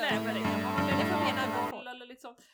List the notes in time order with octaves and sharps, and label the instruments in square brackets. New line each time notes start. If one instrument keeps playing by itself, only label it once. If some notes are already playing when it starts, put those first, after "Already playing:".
[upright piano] A2
G2
G2
G2
A2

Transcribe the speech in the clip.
Nej alltså, men det, kan vara någon det podd. eller sånt.